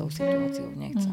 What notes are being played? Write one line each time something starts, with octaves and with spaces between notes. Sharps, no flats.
C#4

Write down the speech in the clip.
s tou mhm. situáciou. Nechcem.